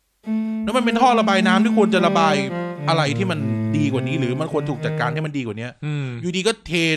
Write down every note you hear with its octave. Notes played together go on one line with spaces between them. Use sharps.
A3
A#3
A3
A3
G3
F3
D3
A#2
A2
C3
D3
D#3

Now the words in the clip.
แล้วมันเป็นท่อระบายน้ำที่ควรจะระบายอะไรที่มันดีกว่านี้ หรือมันควรถูกจัดการให้มันดีกว่านี้อืมอยู่ดีก็เท